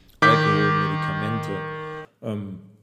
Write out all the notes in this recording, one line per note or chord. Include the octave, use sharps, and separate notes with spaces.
D#3 D6 G6 B6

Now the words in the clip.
Alkohol, Medikamente, ähm,